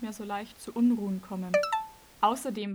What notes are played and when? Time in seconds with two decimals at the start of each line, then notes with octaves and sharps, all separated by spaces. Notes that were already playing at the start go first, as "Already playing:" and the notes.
1.54 D5
1.63 E6
1.72 A5